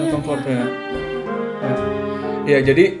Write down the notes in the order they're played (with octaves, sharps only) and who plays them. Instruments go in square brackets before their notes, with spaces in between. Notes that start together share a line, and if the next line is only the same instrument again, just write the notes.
[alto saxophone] C4
[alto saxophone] D4 [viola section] G4
[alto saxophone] C5
[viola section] G#3 [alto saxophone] A#3 [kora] C5
[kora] C#3 C#4 G4 [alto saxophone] D#5
[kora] F#4 [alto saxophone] A4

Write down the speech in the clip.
iya, comfort iya. ya ya ya jadi